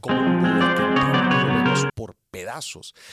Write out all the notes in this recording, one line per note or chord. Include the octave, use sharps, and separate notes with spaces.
G#3 C4
F3
G#3 C4
F3 C5 D5
G#3 C4
C#3 C#5 D#5
F#3 B3 C5 D5
C5
C#3 B4 C#5
F#3 B3
C#3 A#4 C5